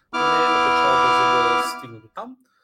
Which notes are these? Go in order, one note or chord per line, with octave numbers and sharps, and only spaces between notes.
B3 E4 D6 F6